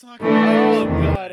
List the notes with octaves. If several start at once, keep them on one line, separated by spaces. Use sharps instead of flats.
E3 A3 D4
E2 C3 D#3